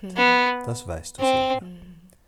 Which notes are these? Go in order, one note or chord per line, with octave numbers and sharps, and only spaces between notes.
B3
C4